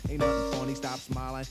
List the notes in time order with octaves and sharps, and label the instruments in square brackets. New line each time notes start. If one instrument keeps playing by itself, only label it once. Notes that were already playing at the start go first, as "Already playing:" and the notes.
[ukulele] C#4 A#4 D5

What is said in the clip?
Ain't nothing funny. Stop smiling.